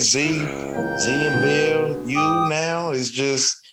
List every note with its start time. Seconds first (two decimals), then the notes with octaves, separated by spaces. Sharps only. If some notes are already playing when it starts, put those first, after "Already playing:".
0.25 C#2 E4 D7
0.75 E3 A#3 C#4 G5
1.33 B2 D3 G#3 B4
2.16 G#2 G5 D6 D#6